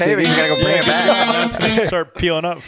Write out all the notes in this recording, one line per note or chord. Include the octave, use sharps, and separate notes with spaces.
D3 B3
C5
A#3
A3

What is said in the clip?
repay it, he's gotta go bring yeah, it back. job. Now it's going to start peeling up.